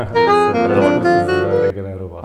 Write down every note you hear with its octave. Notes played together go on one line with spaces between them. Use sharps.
F2 A#4
G#4
F3 A#3
B3
D4
D3 F4
F#4
B4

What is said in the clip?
se Relax. trošku zregenerovat.